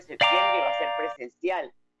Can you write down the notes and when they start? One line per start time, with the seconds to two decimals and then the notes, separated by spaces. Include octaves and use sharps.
0.21 D5 F5 G5 A#5 D6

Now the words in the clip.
septiembre y va a ser presencial.